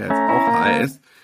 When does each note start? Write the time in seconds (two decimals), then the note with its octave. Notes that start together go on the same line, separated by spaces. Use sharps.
0.10 A3 C#4 A#5
0.29 C#4 E4
0.47 A#3
0.65 A#3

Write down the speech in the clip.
ja jetzt auch, HRS,